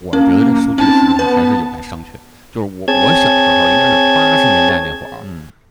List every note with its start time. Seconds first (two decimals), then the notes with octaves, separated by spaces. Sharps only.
0.13 A#3 C#4
0.78 C4 C#4 D#4 A5
1.19 B3 B4 A5
2.88 C4 G#4 C#5 A5 G#6